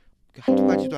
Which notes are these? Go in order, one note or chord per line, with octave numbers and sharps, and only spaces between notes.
G2 C4